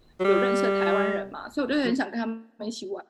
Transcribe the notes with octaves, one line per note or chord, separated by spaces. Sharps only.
F#3
G3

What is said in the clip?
有认识的台湾人嘛，所以我就很想跟他们一起玩。